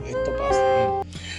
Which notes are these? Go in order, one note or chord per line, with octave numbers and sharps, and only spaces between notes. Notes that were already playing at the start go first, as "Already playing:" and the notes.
Already playing: G#4
C5
C#5
G4 C5